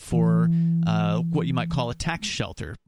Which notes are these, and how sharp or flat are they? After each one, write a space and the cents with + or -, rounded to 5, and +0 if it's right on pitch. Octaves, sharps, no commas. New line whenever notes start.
E3 +25